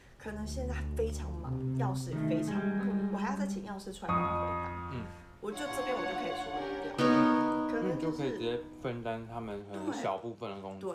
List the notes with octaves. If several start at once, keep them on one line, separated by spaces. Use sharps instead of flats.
D2
C3
D#3 A3
G3 G#3
F2 C#6 D#6
D4 F4 C#5 F#5
C#4 D4 G4 A#4
B3 D#4 A#4 C#5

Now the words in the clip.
可能现在非常忙，药师也非常忙，我还要再请药师出来帮他回答。嗯。我就这边我就可以处理掉，可能、就是、就可以直接分担他们很小部分的工作。